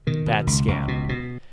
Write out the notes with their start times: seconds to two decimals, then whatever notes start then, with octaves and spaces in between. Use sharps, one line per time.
0.07 B2 D#3
0.27 B2
0.47 C#2
0.68 C#2
0.88 B2
1.09 B2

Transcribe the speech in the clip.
that scan.